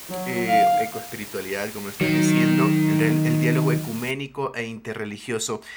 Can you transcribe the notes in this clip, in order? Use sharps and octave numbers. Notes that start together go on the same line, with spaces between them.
F#3
F5
D#3 F#3